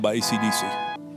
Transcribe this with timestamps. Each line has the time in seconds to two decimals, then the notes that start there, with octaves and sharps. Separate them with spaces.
0.19 G#3 B3 F4 G#5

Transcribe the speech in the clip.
by ACDC.